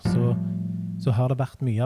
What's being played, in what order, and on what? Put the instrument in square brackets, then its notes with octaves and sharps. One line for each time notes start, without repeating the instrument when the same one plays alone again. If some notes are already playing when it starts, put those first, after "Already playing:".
[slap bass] A2 F3 G3